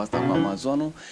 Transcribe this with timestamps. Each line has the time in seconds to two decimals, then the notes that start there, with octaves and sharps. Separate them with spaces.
0.13 B2
0.22 C#3
0.34 E3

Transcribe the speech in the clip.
asta cu Amazonul,